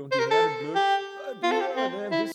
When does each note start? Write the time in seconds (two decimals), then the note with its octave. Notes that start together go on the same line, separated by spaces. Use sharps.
0.12 C5
0.19 A#4
0.31 A4
0.75 G4
1.43 F4
1.51 A4
1.61 G4
1.77 C4
2.12 E4